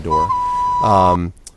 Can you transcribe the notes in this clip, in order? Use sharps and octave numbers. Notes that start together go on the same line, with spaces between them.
B5
C6
B5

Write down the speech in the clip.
door. Um,